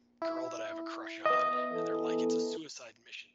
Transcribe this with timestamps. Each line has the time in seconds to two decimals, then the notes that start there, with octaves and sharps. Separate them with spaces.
0.22 E4
1.26 B3 E4 D#5
1.72 E3 A4